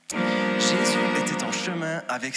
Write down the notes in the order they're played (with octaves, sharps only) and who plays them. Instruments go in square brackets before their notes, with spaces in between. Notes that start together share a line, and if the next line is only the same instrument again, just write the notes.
[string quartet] F3 G3 A#3 B3 D4 A#4